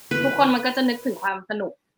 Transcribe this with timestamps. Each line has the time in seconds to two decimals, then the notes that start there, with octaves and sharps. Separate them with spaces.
0.11 B4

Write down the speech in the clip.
ทุกคนมันก็จะนึกถึงความสนุก